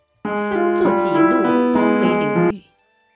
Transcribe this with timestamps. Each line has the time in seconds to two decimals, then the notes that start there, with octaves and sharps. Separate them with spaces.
0.25 G#3
0.55 F4
0.85 G3
1.15 E4
1.44 B3
1.75 G#3
2.05 G#3
2.35 F3